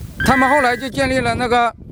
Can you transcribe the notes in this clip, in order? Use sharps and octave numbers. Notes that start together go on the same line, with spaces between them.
G6 G#6 A#6 B6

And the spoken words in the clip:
他们后来就建立了那个